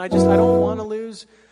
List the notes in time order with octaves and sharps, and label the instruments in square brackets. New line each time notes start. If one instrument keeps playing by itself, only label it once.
[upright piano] F#2 [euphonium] B3 [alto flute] E4